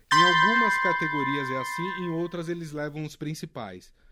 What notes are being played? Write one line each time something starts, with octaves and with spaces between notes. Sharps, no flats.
B5 C6 G6 A6